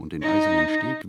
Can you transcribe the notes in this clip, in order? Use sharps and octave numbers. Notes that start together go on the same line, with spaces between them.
D#4